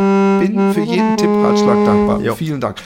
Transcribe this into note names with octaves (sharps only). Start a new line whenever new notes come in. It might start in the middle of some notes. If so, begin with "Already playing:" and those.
Already playing: G3
G3
G#3
A#3
A3
G#3